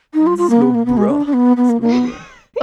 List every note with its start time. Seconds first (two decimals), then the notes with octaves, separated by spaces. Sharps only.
0.14 D#4
0.27 F4
0.38 F4
0.50 A#3
0.61 B3
0.75 A#3
0.86 B3
0.97 G#3
1.10 D4
1.26 D4
1.33 B3
1.57 B3
1.69 A#3
1.81 A#3
1.92 B3